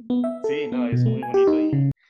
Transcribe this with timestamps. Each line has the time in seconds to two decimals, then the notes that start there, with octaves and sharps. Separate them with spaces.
0.10 B3
0.24 E5
0.44 A4
0.72 B3
0.92 B2
1.06 A3
1.23 G#5
1.34 G4
1.47 D#4
1.73 C#3